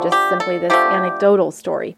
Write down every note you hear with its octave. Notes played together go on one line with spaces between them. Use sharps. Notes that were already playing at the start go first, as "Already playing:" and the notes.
Already playing: D3 F3 A3
G4
A4
D3 F3 A3 G4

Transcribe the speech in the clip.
just simply this anecdotal story.